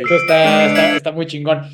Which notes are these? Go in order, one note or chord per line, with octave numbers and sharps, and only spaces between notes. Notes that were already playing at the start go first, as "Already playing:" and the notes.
E6 C7 D7
D#5 F#5
G#3 D4 B4
C7 C#7 F7
E5 F5 G#6 F#7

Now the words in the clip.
Entonces está, está, está muy chingón.